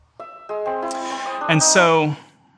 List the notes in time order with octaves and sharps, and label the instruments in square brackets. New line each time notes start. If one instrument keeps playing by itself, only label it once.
[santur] E5
G#3
C4
E4
C4
D#6
D4
D#4